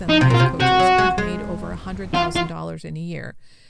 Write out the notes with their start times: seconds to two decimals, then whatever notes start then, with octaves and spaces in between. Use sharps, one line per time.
0.09 D#4
0.21 C3
0.30 A#2
0.34 F4
0.40 C3
0.60 C3 F#4
0.79 F#3
0.98 G#3
1.18 G#3
2.14 F4
2.36 F4